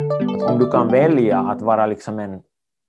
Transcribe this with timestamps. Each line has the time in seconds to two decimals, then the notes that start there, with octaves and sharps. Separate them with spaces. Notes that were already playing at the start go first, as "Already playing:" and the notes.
Already playing: D3 A4
0.10 D5
0.20 G3 B3
0.28 A4
0.42 D5
0.48 D3 E5
0.61 D5
0.75 G3 B3 E4
0.89 G4
1.02 D3
1.31 G3 B3